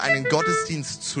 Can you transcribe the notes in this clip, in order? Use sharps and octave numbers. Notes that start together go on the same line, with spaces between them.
E5
B4
A4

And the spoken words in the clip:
einen Gottesdienst zu